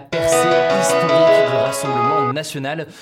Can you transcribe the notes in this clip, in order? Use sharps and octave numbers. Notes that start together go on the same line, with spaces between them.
E3
B3
E3
C#4
B3
E4
G#3
C#4
C#4
G#4
B3